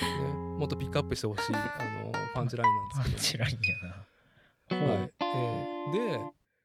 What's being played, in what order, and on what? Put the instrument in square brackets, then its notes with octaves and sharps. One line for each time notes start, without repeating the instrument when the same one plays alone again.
[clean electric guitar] F2 C4 G#4 B5
[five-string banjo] A#4
D4
A4
A#4
[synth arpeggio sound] B5
D#7
[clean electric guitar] F#3 B3
D4 F4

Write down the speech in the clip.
ね、もっとピックアップしてほしい、あの、パンチラインなんですけど。パンチラインやな。はい。えーで、